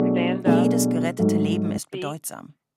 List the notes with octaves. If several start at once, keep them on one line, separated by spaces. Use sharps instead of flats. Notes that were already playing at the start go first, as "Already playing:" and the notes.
Already playing: B2 F#3 A3 D4 G#4
B2 F#3 A3 D4 G#4
G#2 F#3 A3